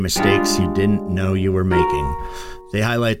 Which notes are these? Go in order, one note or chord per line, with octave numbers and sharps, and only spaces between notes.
G3 G#3 D4 F4
F#4 A#4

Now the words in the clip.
mistakes you didn't know you were making, they highlight